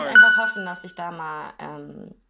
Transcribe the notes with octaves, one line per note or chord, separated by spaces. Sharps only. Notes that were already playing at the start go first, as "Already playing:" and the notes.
F#6